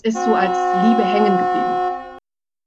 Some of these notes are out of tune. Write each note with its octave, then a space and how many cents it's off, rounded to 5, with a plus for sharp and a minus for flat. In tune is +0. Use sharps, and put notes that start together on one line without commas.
C4 +0 F#4 -30